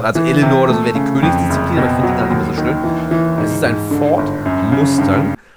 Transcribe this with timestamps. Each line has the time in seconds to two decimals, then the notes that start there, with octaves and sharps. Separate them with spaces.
0.15 E3
0.42 C3
0.69 A3
0.95 C#3
1.23 F2
1.50 F#1
1.77 B2
2.03 F#3
2.30 D#2
2.58 D#3
2.84 E3
3.11 E3
3.38 G#2
3.65 G#2
3.91 D3
4.19 G1
4.46 F#2
4.72 C#3
4.98 G2